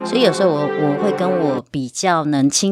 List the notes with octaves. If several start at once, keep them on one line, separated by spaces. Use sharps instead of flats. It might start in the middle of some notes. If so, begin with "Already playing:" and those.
Already playing: F3 G#3 C4
F#4
D3 G3 C4 G4
F#4